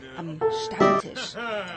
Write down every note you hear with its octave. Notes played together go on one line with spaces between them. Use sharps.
A4
G3 D#4 D5 E5